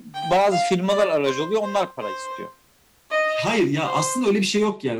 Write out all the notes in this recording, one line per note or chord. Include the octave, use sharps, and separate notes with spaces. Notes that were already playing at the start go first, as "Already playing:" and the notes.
G5
F5
D5
C5
C5
C5
D#5
C5